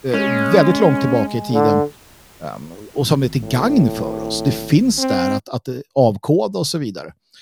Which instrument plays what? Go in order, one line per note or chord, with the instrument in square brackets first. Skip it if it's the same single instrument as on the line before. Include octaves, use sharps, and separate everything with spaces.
[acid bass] G#3 [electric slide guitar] C#4
[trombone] D3
[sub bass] G#1
[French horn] A2
C4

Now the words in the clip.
väldigt långt tillbaka i tiden um, och som är till gagn för oss. Det finns där att, att avkoda och så vidare.